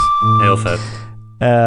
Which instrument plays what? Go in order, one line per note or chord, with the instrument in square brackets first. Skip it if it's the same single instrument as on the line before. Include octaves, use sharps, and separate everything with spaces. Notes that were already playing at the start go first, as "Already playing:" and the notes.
Already playing: [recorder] D6
[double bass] A2